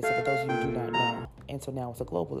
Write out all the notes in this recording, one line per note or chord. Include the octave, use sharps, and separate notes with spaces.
A3 F5
F5
A#2 G5
C2 A#5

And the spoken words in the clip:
So for those of you who do not know, and so now it's a global